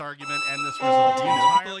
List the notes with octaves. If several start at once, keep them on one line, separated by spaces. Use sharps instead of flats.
E6
C4
B5